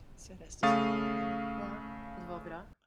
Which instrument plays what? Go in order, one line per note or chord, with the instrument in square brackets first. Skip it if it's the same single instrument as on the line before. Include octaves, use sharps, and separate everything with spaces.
[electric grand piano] C#3 A3 F5 C#6 D#6 A6